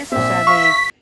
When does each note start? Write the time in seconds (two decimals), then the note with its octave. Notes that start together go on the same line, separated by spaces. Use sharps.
0.12 A#1 C4 E5
0.47 F5 C#6 B6